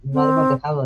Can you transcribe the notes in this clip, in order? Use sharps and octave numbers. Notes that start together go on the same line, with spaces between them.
C4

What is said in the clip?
no hemos dejado